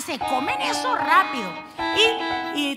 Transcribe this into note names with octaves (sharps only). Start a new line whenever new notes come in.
D#4 F#5 G#5
F#5 G#5
D4
F#5 G#5
D#4 G#5 A#5
E4 G5 A5
G5
F#5 G#5
E4
F#5